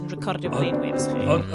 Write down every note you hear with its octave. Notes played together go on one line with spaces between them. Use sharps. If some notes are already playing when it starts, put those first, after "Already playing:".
Already playing: D3
D3
D2
B3
C4
D2 D4
C4
D2
B3
D3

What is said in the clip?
yn recordio brainwaves chi. Ond